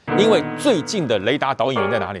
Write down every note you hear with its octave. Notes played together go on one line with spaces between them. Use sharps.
A#2 D3 D#3 B3
G4 G#4 A#4 C#5 D5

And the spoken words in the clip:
因为最近的雷达导引员在哪里？